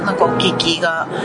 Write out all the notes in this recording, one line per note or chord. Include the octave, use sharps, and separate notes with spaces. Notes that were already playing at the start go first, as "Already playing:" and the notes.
B4
B2 G#3 B3 G#4 A#4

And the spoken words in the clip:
なんか大きい木が